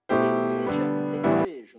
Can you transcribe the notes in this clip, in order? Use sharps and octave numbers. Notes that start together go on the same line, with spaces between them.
B2 A3 E4 G4 C5
D3 G3 B3
A2 E3 G3 B3 E4